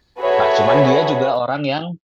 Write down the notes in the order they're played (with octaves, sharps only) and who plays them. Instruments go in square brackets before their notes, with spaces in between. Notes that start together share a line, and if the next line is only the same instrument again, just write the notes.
[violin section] F#4 G#4 A4 B4 C#5 E5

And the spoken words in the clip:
Nah, cuman dia juga orang yang